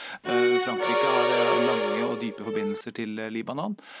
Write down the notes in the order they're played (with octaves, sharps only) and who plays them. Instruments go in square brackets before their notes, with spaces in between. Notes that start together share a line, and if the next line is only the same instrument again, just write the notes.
[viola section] F#4 F#5
F#4 G#4 A#4 C#5 D5
A4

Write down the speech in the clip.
Eh, Frankrike har eh, lange og dype forbindelser til Libanon.